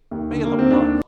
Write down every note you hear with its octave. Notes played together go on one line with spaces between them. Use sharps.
D#2
D3
A#3
D#2
C4
D#2 D4